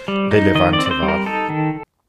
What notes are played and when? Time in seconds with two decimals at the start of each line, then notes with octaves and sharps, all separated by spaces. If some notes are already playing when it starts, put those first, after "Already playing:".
Already playing: C5
0.08 G3
0.31 D#4
0.55 D#3 D#5
0.73 D5
0.79 C4
0.86 D5
0.91 C5
1.02 G3
1.08 A#4
1.26 D#4 A4
1.50 D#3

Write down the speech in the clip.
relevante war.